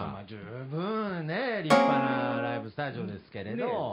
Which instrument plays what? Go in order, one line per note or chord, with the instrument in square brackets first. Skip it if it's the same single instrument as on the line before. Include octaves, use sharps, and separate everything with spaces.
[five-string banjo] F#3 G#4 A#4 [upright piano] A#3 C4 [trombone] C#4 [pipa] C#5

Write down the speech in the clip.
まあまあ、十分ね、立派なライブスタジオですけれど。